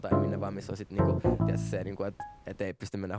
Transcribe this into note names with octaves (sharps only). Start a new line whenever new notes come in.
G2 C#3 G#3 E4 F4 E5
F#2 C#3 E3 A4 C5 A#5
A#1 B2 F3
A1 E4
G#5